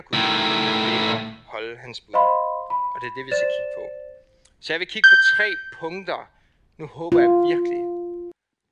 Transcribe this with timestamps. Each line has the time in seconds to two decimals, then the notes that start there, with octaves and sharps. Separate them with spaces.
0.13 A2 D#3
2.14 C5 D#5 F5 B5 C6
2.70 B5
3.31 C5 D5 A6 E7
5.04 G6
7.12 F4